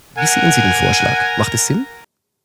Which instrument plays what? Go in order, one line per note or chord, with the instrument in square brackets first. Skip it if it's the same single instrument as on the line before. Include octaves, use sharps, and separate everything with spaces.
[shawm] A#4 [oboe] F#5 [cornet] G#5